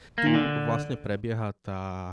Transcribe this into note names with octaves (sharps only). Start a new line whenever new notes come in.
A#3
A#2
D3